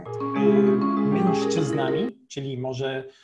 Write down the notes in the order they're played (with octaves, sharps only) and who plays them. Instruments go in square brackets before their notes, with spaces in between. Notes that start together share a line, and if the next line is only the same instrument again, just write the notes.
[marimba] A#2 [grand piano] G#4
[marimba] C#4
[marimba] G#3 [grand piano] G#4
[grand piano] F4
E4
[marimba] G#3 [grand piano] F4
[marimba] C#4
C#4
[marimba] G#3 [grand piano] G#4
[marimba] A#2 [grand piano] G4
[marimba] C#4 [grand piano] G#4
[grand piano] G#4 [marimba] A#4
[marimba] E4 [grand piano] F4
[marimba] A#4
A#4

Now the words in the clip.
y, mężczyznami, czyli może